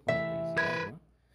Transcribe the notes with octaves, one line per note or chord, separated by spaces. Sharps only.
C3 E3 A3 E5
A#4 B4 G#6